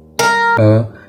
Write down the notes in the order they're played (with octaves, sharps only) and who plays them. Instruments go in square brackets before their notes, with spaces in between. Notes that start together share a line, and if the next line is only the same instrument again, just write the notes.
[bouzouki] A#4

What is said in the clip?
و